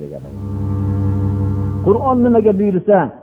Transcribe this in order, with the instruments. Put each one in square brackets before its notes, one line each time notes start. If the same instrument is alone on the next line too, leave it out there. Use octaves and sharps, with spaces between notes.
[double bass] C#2 G2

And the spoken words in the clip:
degan qur'on nimaga buyursa